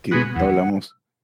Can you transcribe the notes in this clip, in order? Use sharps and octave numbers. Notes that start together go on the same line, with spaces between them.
B2 G#3 B3 F#4
E2 F#5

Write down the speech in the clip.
que hablamos